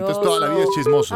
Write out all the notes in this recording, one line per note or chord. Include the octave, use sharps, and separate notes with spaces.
G#4
E6
G4
B5
A4